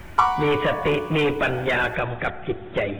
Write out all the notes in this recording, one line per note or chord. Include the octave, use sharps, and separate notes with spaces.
F#5 A#5 B5 C#6 D6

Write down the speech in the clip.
มีสติมีปัญญากำกับจิตใจ